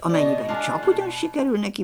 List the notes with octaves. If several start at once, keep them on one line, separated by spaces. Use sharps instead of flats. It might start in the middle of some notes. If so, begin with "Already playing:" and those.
D5
B2 D#5
G#3 D4 F4
B2